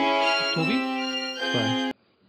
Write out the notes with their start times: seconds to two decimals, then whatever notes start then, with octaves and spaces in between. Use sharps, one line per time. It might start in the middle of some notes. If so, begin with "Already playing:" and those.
Already playing: C#4 E4 G#4
0.20 F6
0.58 C4 G4 E6
0.98 F6
1.37 C4 F4 G#4 G6